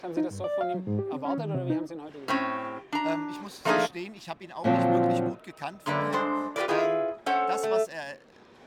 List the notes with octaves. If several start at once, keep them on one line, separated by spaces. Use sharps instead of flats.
D#4
G2
D5
F5
F#3
G#2
G4
C4
C#4
D#3
C3
D#4
A2 C4 C#4
D4 A#5
F3 A3 A#3 D4 D#4 G#4
A#2 D3 F3 F#3 C4 F4
F#2 D3 A#3 B4 D5
G2 G#3 D4 C5
F4 G4 G#4 A#4 B4 D5
E4 F4 G#4 B4
C#4 A4 C5 C#5 F#5
A3